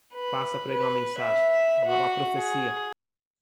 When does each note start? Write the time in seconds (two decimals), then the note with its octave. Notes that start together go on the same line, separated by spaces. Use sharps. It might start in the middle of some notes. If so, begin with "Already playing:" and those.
0.13 B4
0.70 B4
1.19 E5
1.84 F#4
2.36 G#4